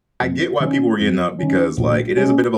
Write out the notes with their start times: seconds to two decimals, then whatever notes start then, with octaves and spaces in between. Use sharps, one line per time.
0.21 F2
0.60 D#3 C#4
0.99 F2
1.39 D#3 C#4
1.77 A#1
2.17 G#3 C#4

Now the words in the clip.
I get why people were getting up because like it is a bit of a